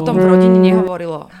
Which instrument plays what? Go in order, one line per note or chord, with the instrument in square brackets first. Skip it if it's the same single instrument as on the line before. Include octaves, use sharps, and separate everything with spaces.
[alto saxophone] F#3
F#3